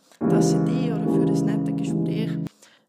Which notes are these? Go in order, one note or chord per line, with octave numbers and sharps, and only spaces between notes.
D#2 C#3 E3 G#3
D#2 C#3 E3 G#3
D#2 C#3 E3 G#3